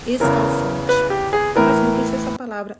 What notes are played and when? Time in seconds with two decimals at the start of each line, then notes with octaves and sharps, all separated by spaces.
0.20 E2 C#3 E3 A#4
0.89 B4
1.10 G4
1.33 G#4
1.56 A2 E3 A#4